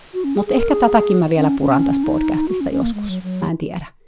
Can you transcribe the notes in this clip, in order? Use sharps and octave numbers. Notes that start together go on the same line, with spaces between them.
F#4
C#4
G#4
G#4
A#4
G#4
C#4
C#4
D#4
F#4
C#4
C#4
A#3
G#3
F#3
F#3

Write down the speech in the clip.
Mutta ehkä tätäkin mä vielä puran tässä podcastissa joskus, mä en tiedä.